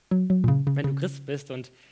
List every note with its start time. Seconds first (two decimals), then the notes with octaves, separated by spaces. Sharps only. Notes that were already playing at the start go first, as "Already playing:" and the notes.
0.11 F#3
0.30 F#3
0.44 A#2
0.48 C#3
0.67 C#3
0.84 C#3